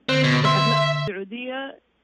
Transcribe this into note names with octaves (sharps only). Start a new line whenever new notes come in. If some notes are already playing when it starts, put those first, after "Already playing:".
D3 C4
B2
E5 C6